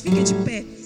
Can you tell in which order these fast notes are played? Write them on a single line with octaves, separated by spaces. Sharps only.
F#3 G3 A2